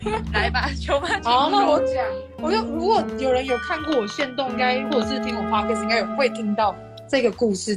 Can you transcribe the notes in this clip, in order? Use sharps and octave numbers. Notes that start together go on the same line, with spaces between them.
D2 E3
D#4
C#4
C5
A#3
A3
D6 F#6 A#6 D7 G7
A3 G#4 E5 G5